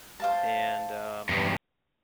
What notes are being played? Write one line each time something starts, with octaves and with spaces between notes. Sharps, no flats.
C5 F5 A5
E2 G2